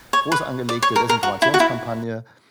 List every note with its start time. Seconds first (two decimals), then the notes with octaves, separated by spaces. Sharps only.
0.13 C#5
0.32 B4
0.69 D5
0.82 C#5
0.96 A#4
1.09 A#4
1.23 F#4
1.42 E4
1.54 F#4
1.60 E4